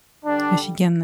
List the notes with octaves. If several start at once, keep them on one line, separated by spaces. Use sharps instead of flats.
D3 G3 D4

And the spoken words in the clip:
Офигенно.